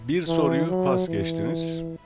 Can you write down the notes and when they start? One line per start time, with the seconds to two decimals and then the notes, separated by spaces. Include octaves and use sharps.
0.27 E3
0.68 F#3
1.08 E3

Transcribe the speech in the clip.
Bir soruyu pas geçtiniz.